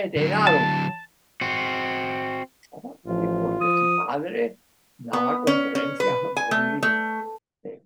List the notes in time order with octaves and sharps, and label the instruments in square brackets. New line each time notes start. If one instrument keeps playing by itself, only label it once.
[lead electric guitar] D3 F#3
[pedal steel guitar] A5
[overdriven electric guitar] C4 F#4
[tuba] A1 [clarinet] F3 [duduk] F4
[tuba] F3 [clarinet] D#6
[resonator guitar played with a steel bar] B3
C#4
C#4
B4
G#5
A3
A3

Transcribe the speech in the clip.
heredado. Y porque su padre daba conferencias muy, eh,